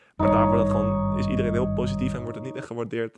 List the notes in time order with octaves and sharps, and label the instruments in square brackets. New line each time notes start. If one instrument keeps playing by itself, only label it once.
[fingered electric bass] G#1 G2 [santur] D#4 C#5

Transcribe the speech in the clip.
Maar daar wordt dat gewoon, is iedereen heel positief en wordt het niet echt gewaardeerd